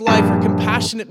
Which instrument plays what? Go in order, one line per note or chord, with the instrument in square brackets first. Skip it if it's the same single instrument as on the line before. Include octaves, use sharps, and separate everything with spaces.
[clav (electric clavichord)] A#1 G2 A5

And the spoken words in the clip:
life or compassionate